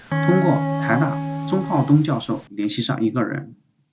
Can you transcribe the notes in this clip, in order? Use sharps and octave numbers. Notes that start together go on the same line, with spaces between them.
D#3 C#4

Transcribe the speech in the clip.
通过台大钟浩东教授联系上一个人。